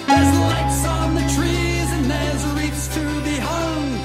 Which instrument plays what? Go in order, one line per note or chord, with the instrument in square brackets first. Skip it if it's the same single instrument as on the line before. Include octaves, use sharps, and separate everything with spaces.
[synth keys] C#4 G#5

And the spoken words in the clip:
There's lights on the trees and there's wreaths to be hung.